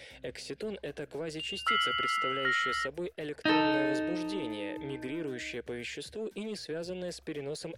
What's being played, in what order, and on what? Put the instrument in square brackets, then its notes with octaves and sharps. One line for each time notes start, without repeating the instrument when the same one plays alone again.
[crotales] F7
E6 F6 B6 C7 F#7
F6 A#6
[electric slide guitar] D#4 A4